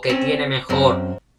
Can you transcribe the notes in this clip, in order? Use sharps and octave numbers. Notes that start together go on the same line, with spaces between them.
C4 C#4
F#2 C4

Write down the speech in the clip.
que tiene mejor,